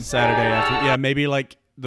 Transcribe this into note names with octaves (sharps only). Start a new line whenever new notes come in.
D#4 G4 G#4 D5 G5
A4 F#5 A5 C#6 E6 F6